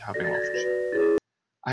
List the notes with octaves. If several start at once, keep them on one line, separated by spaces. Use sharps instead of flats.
F#4 A4 D5 A#6
A6
G#6
A#6
F#4 B4 D5
E4 G#4 C#5 A6